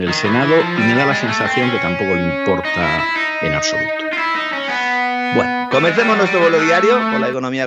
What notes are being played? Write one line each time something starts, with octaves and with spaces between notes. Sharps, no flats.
D#3
E3
E3
F3
G3
G3
G#3
A3
C4
C#4
D#4
E4
E4
D#4
F4
E4
D#4
C#4
B3
A3
G#3
G3
F#3
G3
G#3
A3